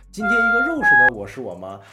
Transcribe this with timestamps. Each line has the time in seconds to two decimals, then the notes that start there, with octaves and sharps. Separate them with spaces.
0.22 F5
0.82 G#5